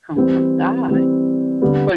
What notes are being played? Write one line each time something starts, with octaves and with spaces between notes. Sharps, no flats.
E3 G3 C4
E3 G3 C4
D3 G3 B3